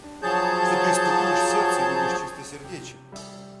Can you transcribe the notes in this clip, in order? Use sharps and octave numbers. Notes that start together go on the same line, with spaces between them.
F3 F#3 G#4 C#5 A5 G6